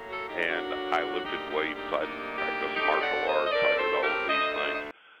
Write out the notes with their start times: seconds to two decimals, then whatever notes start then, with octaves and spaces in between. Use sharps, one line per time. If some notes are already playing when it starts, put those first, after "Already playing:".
Already playing: A2 F#3 A#3
0.09 F#4 A4
0.29 D#4 G4
0.48 A2 F#3 A#3 D4 F#4
1.24 D2 C3 G3 A#3 D4 D#4 G4
1.49 D#4 G4
1.75 D#4 G4
2.00 D2 C3 G3 A#3 D4 D#4
2.38 D#4 G4
2.75 A2 A3 C4 D#4 G4
3.01 D5 F#5
3.26 C5 D#5
3.45 D#5
3.52 A2 A3 C4 A#4 D5
3.77 A4 C5
4.03 G4 A#4
4.28 D2 D3 A3 C5 D#5
4.53 C5 D#5
4.73 D#5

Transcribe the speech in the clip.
and I lifted weights. I'd practice martial arts. I did all of these things.